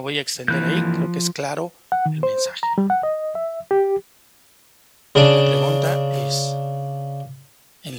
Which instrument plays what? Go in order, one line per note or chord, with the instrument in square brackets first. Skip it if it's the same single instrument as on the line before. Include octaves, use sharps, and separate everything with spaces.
[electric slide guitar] E3 A#3 [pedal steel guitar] F3 F#6 G6
[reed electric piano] F#5
D#3
C5
A#5
G3
F#5
D#5
E5
G4
[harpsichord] C#3 D4